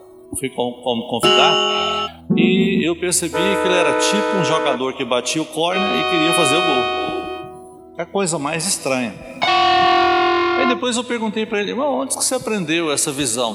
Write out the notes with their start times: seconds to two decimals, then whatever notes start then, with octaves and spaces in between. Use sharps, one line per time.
1.23 G#3 F#4 E6 F7 F#7
2.30 F3 G3 A3 B3 F#4
3.33 D#4 A4 B4
5.73 F#4 D#5
9.43 F4 F#5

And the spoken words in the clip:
fui como, como convidado, e eu percebi que ele era tipo um jogador que batia o corner e queria fazer o gol. É a coisa mais estranha. Aí depois eu perguntei para ele, onde que você aprendeu essa visão?